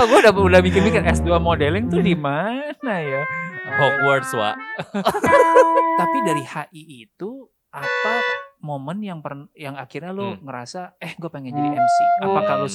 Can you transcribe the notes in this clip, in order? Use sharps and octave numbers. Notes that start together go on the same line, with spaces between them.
F2
E3
D#2
G2
F3
D5
C5
F#4
G#4
F5
C4
A4
E4
B4 C#5 A5
D3
F5
G3
D#5